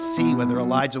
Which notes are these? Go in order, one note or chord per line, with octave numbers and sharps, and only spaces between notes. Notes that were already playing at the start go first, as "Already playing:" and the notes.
Already playing: E4
B2
F#3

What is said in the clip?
see whether Elijah